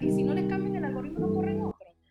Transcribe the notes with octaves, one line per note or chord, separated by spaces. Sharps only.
C3 D#3 G3
G2 E3 A3